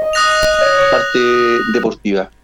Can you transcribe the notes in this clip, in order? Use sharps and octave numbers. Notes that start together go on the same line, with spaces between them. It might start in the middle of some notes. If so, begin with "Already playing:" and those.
Already playing: D#5
D#6 F#6 A#6 F7
C#5
C#5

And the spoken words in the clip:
parte deportiva.